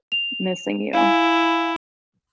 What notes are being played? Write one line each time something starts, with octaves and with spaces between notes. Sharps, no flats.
F7
E4 F5 G#5